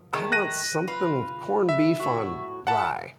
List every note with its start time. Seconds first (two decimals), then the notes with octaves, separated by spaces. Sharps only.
0.13 D#3 G#3 A3
0.32 F#6 A#6 D#7
0.88 F4 B4
1.69 E5
2.00 A2 F#4
2.67 E4 A4 F#5 A5